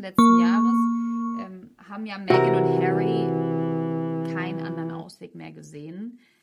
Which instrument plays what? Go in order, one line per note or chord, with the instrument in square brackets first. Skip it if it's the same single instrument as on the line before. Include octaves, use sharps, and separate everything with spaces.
[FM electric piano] A#3 C#6
[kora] C3 [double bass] E3 [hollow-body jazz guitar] F#4 A#4